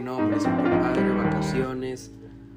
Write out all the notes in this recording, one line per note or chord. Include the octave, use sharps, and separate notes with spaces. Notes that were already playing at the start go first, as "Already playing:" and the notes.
G#2 D#4
D4
A#1 C4
D4
F4
A#1 D#4
G3
D#2